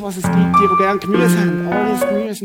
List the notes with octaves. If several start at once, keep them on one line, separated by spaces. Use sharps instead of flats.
F2
D6
F3
B3
C#5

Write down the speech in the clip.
was es gibt. Die, die gerne Gemüse haben, alles Gemüse